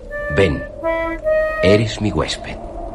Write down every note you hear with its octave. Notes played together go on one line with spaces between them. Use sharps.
D5
E4
D#5